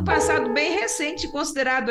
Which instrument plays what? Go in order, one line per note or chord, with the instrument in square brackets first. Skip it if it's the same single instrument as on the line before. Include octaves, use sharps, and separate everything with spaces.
[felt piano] G#4 A4 B4 G#5 A5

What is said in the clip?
hum. passado bem recente, considerado